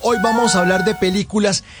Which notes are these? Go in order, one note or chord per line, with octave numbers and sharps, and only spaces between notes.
F#5
A5
A#4
F#5